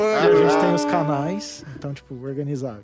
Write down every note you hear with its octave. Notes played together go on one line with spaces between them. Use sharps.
D4 G#4